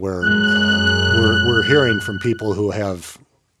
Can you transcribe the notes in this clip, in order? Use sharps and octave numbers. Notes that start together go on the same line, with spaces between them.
F#2 G#3 F#6